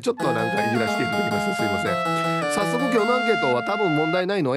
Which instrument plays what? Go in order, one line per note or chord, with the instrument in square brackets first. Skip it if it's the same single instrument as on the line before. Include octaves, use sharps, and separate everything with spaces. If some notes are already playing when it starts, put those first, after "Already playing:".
[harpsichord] E3 [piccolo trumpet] G#5
[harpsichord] F3
G#3
[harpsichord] A3 [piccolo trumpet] F5
[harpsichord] G#3
A3
G#3
[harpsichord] G#3 [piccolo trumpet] F5
[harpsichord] G#3
[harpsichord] F3 [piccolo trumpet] E5
[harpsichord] E3
E3
[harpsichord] D3 [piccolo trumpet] D5
[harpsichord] E3
F3
[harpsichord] A3 [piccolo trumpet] F5
[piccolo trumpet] F5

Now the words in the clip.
ちょっとなんかいじらせていただきました。すいません。早速今日のアンケートは多分問題ないの。